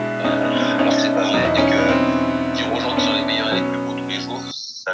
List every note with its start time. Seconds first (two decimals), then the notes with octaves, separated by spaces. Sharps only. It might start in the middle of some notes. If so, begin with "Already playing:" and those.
Already playing: B2 G#3 D4 E4
0.24 C#4 D#4
0.43 B3
0.52 C4
0.60 C#4
0.71 D4
0.79 C#4 D#4
1.34 E2 B2 F#3 D#4
1.45 E4
1.57 C#4 D#4
1.78 B3
1.89 C4
2.92 D4
2.97 B3 C#4
3.52 B2 F#3 B3 C#4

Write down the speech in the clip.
Euh, alors que c'est pas vrai et que dire aux gens qu'ils sont les meilleurs et les plus beaux tous les jours, ça